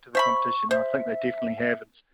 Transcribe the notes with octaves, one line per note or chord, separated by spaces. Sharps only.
C5 E5 B5 C#6
C5 E5